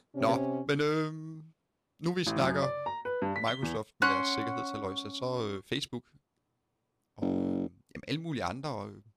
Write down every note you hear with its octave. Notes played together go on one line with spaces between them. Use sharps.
C3 C#4
A1
F#2
D5
A#5
B4
G2
B6
G7
E2
C#4 F#5 C6 F#6
F#1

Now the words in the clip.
Nå, men øh, nu vi snakker Microsoft med deres sikkerhedsaløjse, så øh, Facebook og øh, jamen, alle mulige andre øh,